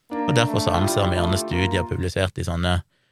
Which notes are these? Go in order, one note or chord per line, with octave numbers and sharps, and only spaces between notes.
A#3 D4
A3
F4
G3 E4
F4
A3 F4
G4
A#3 F4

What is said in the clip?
og derfor så anser vi gjerne studier publisert i sånne